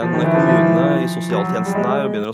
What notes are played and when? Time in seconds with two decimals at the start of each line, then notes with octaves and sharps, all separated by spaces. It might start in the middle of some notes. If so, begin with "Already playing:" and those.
0.02 F3
0.13 D#3
0.24 E3
0.34 F3
0.42 E3
0.49 F3
1.32 F#3
1.66 G3
1.75 G#3